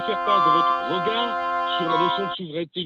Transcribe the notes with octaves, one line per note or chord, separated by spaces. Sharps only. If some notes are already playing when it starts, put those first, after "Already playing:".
Already playing: C4 F4
C6 D6
B5 C#6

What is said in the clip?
faire part de votre regard sur la notion de souveraineté